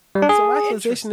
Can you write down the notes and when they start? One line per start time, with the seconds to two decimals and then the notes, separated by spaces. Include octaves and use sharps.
0.15 G3
0.22 D4
0.29 G#4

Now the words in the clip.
So radicalization Interesting.